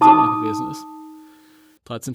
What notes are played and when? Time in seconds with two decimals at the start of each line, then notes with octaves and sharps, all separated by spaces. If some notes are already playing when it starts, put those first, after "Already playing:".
0.01 D#4 A5 D6 D#6